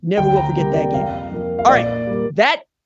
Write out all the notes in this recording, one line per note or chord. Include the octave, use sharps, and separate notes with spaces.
D2 G5
A#5
C3 G3 A#3
D5
F2 F5
F3 A#3
F5
A#2 D5
G3 A#3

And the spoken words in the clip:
Never will forget that game. All right, that